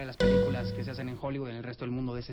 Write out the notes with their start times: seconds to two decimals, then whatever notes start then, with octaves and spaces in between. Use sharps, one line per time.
0.20 G1 G#2 F#3 B4